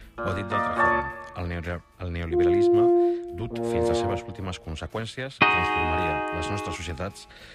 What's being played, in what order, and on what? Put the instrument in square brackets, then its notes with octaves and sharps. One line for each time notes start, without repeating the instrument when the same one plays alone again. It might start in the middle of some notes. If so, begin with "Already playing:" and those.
[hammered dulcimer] A#2
A#3 D5 D#5
A#2 C#5 A5
[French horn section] F4
A#2
[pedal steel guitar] D#4 F#4 G#4 D#5